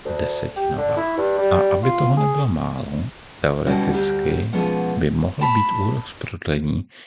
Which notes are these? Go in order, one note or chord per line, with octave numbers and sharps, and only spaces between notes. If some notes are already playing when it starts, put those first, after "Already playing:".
D2
G4
D3
E4
G2
G3
F4
G#4
B2 D3 G3 C#4 E4 F#4
D2 G4
B2 F3 G#3 B3 C#4 F#5
A5 B5